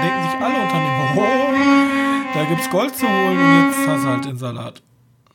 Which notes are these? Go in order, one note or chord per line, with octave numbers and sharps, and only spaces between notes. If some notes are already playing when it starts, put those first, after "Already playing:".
Already playing: C4
C4
C4
C#4
C#4
C4
C4
C#4
C#4